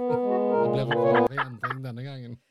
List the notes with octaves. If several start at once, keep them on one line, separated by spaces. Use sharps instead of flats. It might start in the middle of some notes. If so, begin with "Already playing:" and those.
Already playing: B3
A#4
G#3
F#4
A#2 A#4
A#2
B4
C#5
B3 B4